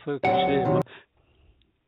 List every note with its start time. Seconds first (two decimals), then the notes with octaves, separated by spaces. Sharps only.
0.25 D2 C3 F#3 F#5
0.65 C3 D#3 F#3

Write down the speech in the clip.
Fukushima.